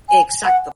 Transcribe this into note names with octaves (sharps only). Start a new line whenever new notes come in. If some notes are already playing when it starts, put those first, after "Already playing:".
G#5
F#5